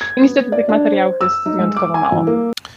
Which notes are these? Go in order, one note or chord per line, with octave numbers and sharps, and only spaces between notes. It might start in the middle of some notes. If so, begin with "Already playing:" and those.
G#6
B3
D5
D4
C5
E6
D#4
G#3
D6
G#5
E3
A#3